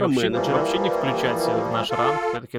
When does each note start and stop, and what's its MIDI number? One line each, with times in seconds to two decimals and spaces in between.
0.32 1.84 52
0.32 1.84 53
0.32 1.84 55
0.32 1.84 58
1.90 2.36 65
1.90 2.36 69